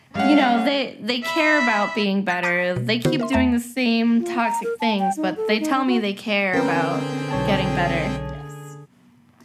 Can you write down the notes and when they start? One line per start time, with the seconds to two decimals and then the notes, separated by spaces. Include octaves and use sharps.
0.15 G3 G#3 C#4 F5 F#5
1.23 E5 B5
2.28 A5 F#6 B6
2.43 A5 D6 F6 G6 A6 A#6
2.76 B2
3.05 D3 D#3 B3 E4 F#4 C5
3.19 A#4 E5 C6
3.32 E2 A3 E5 A5 A#5 E7
4.20 F4
4.41 A#5
4.64 A#4
4.80 A5
4.99 G5
5.17 D#4
5.37 A4
5.60 D#4
5.75 D4
5.87 F#4
6.53 D3 C4 C#4 G#4 A#4 B4 G5
7.31 B1 C#5 A5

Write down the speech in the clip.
you know, they they care about being better. They keep doing the same toxic things, but they tell me they care about getting better. Yes.